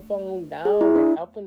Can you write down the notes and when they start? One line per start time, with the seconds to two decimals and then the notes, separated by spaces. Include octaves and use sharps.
0.65 G#4
0.81 E4
0.96 D4